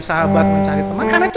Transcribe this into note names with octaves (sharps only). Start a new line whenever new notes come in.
G2 G3
A3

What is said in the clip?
sahabat, mencari teman. Karena itu